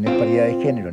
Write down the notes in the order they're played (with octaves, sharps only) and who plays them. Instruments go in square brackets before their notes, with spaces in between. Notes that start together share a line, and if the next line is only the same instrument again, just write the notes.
[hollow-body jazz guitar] C4 F4